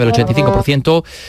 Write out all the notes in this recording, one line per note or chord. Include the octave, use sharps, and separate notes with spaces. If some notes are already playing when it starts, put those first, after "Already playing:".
D#3
A#3
D3
F#3
G3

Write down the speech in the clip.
del 85%